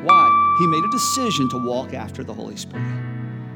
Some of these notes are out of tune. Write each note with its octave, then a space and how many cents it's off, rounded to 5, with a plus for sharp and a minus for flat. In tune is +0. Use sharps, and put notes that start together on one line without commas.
D6 -15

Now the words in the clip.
Why? He made a decision to walk after the Holy Spirit.